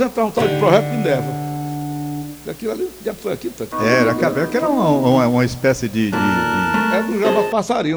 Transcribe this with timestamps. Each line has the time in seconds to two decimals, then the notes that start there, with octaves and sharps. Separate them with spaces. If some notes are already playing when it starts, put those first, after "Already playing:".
0.37 D3 D#4 G4
3.72 B3 D#4 C#6
4.25 D#5
6.13 B1 A#2 A#4 A5 F#6
6.74 A3
7.25 G#4 C5 D#5 A5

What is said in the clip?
entrava um tal de projeto Minerva. Aquilo ali, já foi aqui? Tá? Era, acabei, que era uma, uma, uma espécie de, de, de- É do Jabas Passarinho,